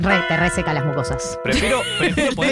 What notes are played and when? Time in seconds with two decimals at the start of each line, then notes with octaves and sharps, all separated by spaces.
0.09 F4 B4 E5 B5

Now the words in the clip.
re, te reseca las mucosas. Prefiero, prefiero Estoy poder.